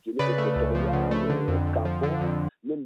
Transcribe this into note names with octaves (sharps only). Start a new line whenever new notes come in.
C#3 B4 D5
A3
C#2
F3
C#3
A3
D3
F2
F2
F3
D3
F2